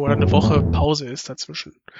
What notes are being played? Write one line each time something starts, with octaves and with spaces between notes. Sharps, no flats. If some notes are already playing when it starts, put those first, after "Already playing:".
A2
F#2
G2
A2
E2